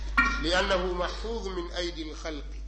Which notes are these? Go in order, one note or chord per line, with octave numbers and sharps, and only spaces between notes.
C#6 F6 A#6 D7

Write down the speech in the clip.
liannahu mahfudh min aidi lkhalqi